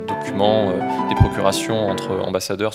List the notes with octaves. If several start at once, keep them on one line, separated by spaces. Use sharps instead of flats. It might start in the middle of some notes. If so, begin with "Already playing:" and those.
Already playing: A3
D2 A5
C3
G3
C3
C3 F#5
A5
G3 B5
A5
G3 G5
D2
E3
F#1
F#1 B5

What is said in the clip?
documents des procurations entre ambassadeurs